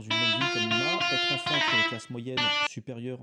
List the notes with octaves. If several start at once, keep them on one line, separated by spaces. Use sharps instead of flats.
E4
F4
F4
F4
F4
E4
D#4
E4
D4